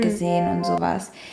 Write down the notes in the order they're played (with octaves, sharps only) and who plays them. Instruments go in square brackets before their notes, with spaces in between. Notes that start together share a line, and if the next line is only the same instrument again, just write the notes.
[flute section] G4 D5 F5 A5
C5 F5 C6